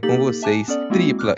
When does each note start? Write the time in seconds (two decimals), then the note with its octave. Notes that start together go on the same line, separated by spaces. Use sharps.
0.03 A#3 D#4 G4 A4 A6 F#7
0.42 E5 G#5 A5 D6 F#6
0.68 B3 C#4 A4 D5
0.90 G#3 A#3 C4 E4 F#4
1.19 D6 F6 F#6